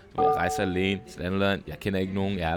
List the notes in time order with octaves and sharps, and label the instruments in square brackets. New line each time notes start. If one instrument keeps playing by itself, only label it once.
[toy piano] A4 F#5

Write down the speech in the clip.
Du ved, jeg rejser alene til et andet land, jeg kender ikke nogen, jeg er